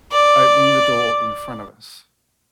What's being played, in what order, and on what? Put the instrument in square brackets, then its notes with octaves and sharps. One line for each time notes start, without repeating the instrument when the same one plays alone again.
[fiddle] D5